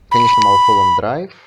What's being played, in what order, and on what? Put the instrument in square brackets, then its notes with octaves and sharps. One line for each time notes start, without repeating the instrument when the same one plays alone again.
[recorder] B5